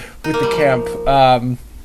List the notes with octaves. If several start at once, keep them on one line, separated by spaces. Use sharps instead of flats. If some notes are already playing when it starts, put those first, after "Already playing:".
D#4
A#3
G3
F3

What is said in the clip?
with the camp. Um,